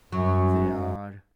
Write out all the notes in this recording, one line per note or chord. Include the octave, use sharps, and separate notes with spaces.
F#2 F#3